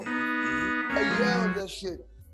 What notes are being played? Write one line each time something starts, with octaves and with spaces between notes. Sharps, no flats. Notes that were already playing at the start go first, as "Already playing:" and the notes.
B3 D#4
A#3 C#4
F3 G#3
F#3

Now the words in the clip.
Mhm, mhm, A mhm. year of that shit.